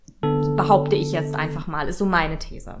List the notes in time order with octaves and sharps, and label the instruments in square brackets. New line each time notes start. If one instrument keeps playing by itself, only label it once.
[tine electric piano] D3 B3 D4 A4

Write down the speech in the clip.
Behaupte ich jetzt einfach mal, ist so meine These.